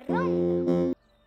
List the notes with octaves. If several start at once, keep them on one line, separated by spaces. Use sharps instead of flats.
F2
F2